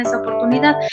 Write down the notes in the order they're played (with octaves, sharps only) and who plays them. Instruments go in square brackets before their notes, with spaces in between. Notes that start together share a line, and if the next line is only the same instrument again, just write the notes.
[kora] G2 [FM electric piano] E5
[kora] A3
D3